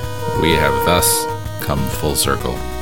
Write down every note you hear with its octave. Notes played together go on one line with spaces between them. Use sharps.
A#4